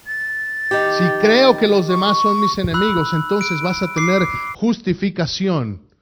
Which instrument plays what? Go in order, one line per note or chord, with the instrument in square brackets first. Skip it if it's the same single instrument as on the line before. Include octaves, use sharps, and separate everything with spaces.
[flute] A6
[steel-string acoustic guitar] D#3 G4
[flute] C#6
[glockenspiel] B5 E6 F#6
D7
D6 C7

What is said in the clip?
si creo que los demás son mis enemigos, entonces vas a tener justificación